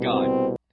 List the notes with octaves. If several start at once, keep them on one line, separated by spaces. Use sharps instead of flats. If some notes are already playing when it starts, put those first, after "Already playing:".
Already playing: C2 B2
C4